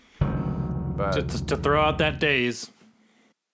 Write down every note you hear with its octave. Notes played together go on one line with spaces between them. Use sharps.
F1 C#2 D#3 F#3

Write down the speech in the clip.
But To, to, to throw out that daze.